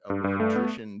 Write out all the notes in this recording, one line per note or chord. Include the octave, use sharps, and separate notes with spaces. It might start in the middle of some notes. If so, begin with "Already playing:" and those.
G2
G2
A3
B3